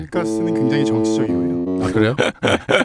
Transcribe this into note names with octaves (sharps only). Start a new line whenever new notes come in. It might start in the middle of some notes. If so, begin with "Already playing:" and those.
A2
F2
F#2
A2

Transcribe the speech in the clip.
돈가스는 굉장히 정치적이고요. 아, 그래요?